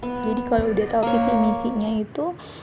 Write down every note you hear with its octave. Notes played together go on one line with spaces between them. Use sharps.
B3
A#3 C#5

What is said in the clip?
Jadi kalau udah tahu visi misinya itu